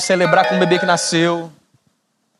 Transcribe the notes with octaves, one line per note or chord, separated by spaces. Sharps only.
C7
D#5 A5 D#6 F#6 D7
B4 C#5 D#5 G#5 A6 A#6
C5 D5 F#6